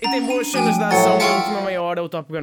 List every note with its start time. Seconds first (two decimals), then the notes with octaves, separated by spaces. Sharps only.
0.04 C#4 F#5 A#5
0.30 D4 D#7
0.54 F3 A3 F#4 G5 G#5 D#7
0.91 A2 F#3 C5 C#5 G#5 A6 C#7
1.20 F4 E5 F#5 G5 A5 C#6
1.58 D5